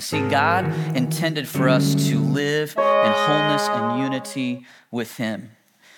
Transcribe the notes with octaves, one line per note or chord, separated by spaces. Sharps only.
G#2 C4 G#4 A#4 A5
D#3 E3 F#4
D3 F#3 G3 A3 C#4
G#3 C#5 D#5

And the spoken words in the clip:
See, God intended for us to live in wholeness and unity with Him.